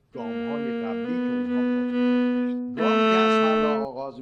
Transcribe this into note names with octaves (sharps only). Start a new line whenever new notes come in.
A#3
B3
B3
B3
A3